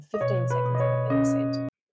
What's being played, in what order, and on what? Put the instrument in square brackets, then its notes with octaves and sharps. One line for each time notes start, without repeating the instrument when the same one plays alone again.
[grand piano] D#5
[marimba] B2 [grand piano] C#5
[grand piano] B4
[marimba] B2
[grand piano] D#5
C#5
[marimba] C#4 [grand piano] D#5